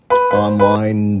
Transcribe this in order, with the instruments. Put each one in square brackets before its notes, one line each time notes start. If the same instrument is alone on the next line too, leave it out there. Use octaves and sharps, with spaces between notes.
[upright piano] B4
B4
C5
B4